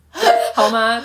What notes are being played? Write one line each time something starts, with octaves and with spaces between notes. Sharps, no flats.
A#4 E5 F5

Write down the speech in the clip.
好吗？